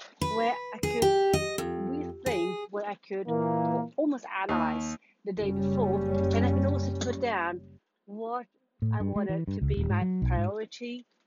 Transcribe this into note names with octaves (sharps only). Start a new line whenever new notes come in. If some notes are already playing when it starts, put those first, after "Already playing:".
B4
G#4
G4
D#5
F2
G#4
A#2 E3 A#3
D#2
F#1 C#3 G3 C#4
A2
G2
G#3
E3
G2
C#2
D#1
G#2
F#3
B1
G#2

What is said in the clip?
where I could rethink, where I could almost analyze the day before. And I can also put down what I wanted to be my priority